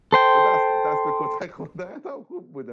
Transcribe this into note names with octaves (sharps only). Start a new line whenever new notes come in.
A4 C5 G5